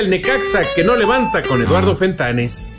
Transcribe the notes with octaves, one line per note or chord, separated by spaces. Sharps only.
G4
C#5
A5
G4
F#2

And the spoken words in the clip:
el Necaxa, que no levanta con Eduardo Fentanes.